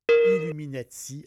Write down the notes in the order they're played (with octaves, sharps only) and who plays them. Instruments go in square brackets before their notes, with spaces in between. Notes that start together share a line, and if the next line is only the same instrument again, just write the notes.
[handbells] A#4